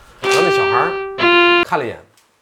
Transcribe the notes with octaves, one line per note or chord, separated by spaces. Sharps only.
G4
F4